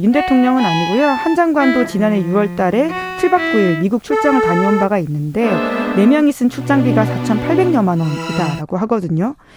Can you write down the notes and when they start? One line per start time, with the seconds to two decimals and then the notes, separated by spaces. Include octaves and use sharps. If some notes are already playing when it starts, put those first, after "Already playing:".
0.13 F#4
0.58 G#5 B5
0.98 A5
1.59 E4
1.89 F3
2.90 F#4
3.37 E4
4.11 A4
5.39 G#3 A#3 B3 D4 C5 E5
6.49 B2 D4
7.93 E3 B5 E6 F6